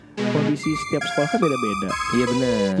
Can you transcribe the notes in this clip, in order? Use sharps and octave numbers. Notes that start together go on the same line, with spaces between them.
B2 G#3
D6 C7
F5 G#6 D7
D6 D#6
C6 D#6 E6 G#6 C#7
B4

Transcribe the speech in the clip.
kondisi setiap sekolah kan beda-beda. Iya benar.